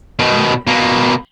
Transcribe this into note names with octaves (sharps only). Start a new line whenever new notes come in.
B2 D#3
B2 A#3